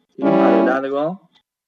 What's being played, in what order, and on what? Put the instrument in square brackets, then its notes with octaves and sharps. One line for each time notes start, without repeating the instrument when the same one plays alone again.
[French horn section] G3 C#4 E4